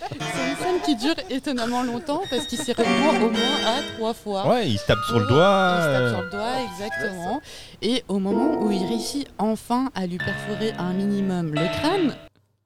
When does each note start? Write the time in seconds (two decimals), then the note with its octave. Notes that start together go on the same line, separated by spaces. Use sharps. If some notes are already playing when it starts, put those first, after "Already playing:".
0.20 D3 F3 A3
0.33 C3 E3 F3
0.58 G2
2.23 A#6
2.81 F#3 A#3 B3 C#4 G4 F5
3.32 G#3 E4 A#4 G6 A#6
4.74 D5
4.91 D#6 F6
5.69 B4
6.31 F5
6.53 G5 B5
6.91 E5 G#6
8.31 B3 E4 F4 A4 A#4
10.20 C#2 A6
11.57 D#3 D4 E5